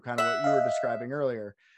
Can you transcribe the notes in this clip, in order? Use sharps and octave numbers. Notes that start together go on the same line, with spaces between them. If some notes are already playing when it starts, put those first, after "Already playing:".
E5 F#5
D#5 F5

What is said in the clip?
Kind of what you were describing earlier,